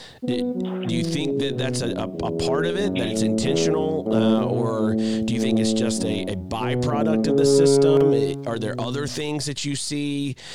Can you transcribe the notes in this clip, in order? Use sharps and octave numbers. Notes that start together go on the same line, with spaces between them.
B3
F#3
E3
C#3
B2
F#2
E2
F#2
A2
E2
F#2
A2
B2
A2
A2
F#2
B2
A2
C#3
B2